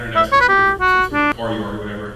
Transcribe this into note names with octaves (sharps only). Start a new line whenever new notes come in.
E5
C#5
B4
G4
F#4
D4